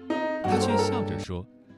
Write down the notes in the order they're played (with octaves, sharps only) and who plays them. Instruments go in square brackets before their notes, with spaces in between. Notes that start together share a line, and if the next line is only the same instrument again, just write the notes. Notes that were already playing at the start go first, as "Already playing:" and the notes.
Already playing: [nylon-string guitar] C4
[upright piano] D#4
[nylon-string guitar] G2 F#3 A#3 [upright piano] F#4
[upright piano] A4
C5
A#4
A4